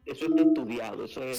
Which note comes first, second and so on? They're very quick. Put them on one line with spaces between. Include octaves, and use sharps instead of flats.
E4 D#4 E5